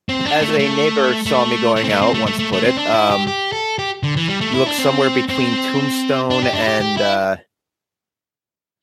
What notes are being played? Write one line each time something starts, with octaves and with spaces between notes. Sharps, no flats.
C4
D4
A3
A3
A3
A3
C4
A3
C4
A3
A3
A3
A3
C4
D4
E4
G4
G4
A4
G4
D3
E3
G3
A3
E4
D4
C4
C4
D4
G4
D4
E4
G4
G4
E4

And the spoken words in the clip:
as a neighbor saw me going out once put it um you look somewhere between tombstone and uh